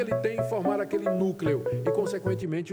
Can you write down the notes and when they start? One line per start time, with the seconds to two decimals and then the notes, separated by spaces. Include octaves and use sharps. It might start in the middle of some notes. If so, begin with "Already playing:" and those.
Already playing: G3
0.11 B2 C#5 E5
0.38 B2 C#5 E5
0.65 C#4 D5 F#5
0.93 E4
1.06 C#5 E5
1.19 G3
1.46 B2 A4 C#5
1.66 B4
1.72 B2
1.87 A4 C#5
1.99 G3
2.06 B4
2.26 A2 B4